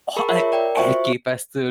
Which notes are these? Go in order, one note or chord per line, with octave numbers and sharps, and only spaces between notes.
G#4 A#4 A5 B5 C#6
F4 A#4 C#5 E5
A#4 D5 G5
F4 F#4 C5 E5 C#6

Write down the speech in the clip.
ha, elképesztő